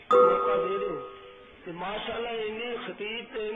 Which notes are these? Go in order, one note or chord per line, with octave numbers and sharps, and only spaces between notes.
G4 B4 D#6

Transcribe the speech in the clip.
موقع دے دو ماشاء اللہ این خطیب